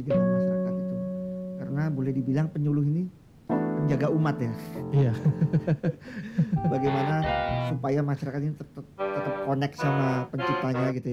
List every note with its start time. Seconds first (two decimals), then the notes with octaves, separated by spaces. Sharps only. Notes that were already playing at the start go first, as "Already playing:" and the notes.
0.10 F#3 C#5
3.49 E3 A3 B3 D4 E4 F#4
4.75 F1
6.56 G#2 A#3 G4
6.86 G2 D3 F3 F#3 A4
7.24 C#2 A#2 C#3 B3 B4 D#5 F5
7.48 B2 E3
8.99 G2 G3
9.79 F#3 A#3 B3 D#4 E4
10.39 F3 F#3 C#4 F4
10.74 B2 D#3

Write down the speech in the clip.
dalam masyarakat itu. Karena boleh dibilang penyuluh ini penjaga umat ya. iya Bagaimana supaya masyarakat ini tetap tetap connect sama penciptanya gitu